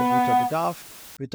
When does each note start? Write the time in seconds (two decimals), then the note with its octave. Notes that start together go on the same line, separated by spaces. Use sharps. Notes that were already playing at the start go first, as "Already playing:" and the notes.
Already playing: B3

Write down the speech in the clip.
erhöhter Bedarf, wird